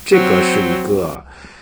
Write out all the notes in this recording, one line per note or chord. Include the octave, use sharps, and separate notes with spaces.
F#3 C4